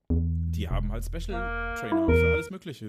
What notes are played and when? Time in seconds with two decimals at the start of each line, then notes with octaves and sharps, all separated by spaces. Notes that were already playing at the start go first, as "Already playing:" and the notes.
0.10 E2
0.71 E1
1.33 A#3
1.92 E4
2.08 E2 A#4